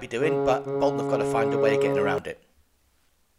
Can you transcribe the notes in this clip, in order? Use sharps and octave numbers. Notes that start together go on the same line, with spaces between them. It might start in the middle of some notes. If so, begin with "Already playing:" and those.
C#3
C#3